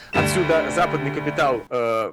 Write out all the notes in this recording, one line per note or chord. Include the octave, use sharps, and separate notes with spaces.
D2 G3 E7